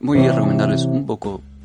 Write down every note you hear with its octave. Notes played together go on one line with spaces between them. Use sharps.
C3 E3 C#5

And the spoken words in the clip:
voy a recomendarles un poco